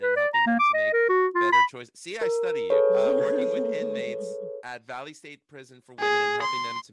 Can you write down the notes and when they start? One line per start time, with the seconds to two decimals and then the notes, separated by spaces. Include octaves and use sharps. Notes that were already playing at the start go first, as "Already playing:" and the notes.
0.02 B4
0.16 D5
0.34 A#5
0.47 A#3
0.59 D6
0.74 D#5
0.93 A#4
1.09 F#4
1.35 F4
1.53 B5
2.21 A#4
2.70 G#4 A4 B4 C#5
6.00 G#4
6.42 C6